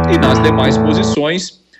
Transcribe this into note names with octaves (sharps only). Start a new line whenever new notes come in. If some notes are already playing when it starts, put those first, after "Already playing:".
Already playing: E2
A2
A2